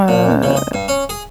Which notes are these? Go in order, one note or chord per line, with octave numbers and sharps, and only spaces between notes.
A#2
C#3
D#5
G2
C#4
G#4